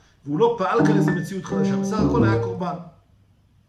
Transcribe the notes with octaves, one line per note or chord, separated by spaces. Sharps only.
D#3 G3 D4
A6
G3
D2 C#3
A2
A#4